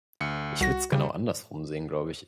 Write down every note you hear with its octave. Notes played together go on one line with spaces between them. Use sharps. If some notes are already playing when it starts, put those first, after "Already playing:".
D2 C#7
C2 F#4 A#6
C#3 G3